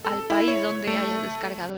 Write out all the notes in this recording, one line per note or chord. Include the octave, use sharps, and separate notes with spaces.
A4
E4
C#5
A3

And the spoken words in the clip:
al país donde hayas descargado